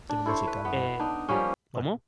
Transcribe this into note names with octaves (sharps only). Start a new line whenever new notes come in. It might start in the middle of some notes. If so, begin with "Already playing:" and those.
D4
E4 A4 C5 C#5
B4
B3
D4 D#4
F3 G3 A#3 C#4